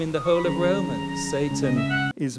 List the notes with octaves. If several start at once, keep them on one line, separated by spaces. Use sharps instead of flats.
D#6
C#6
B5
D#3 F#3 C#4 G#4 A#5
C#3 G#3 C#4
D#5
E5
F#5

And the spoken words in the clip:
in the whole of Romans Satan is